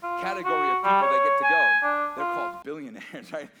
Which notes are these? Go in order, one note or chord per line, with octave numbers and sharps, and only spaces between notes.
F4
F#4
G3
C#5
G#5
D4
F4